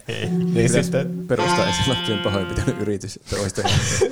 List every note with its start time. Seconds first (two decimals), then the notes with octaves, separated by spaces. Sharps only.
0.23 D#3 F3 F#4
1.39 F3 F4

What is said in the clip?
hei. niin sitten, perustaa ensin lapsien pahoinpitänyt yritys, että olisi